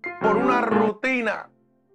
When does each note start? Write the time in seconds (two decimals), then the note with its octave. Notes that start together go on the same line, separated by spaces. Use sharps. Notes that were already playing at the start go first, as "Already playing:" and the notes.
0.04 F4 C7
0.21 C#2 F#3 F6
0.38 C#4 G4
0.50 A2
0.71 A#2 G#3 D4 F4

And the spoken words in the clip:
por una rutina,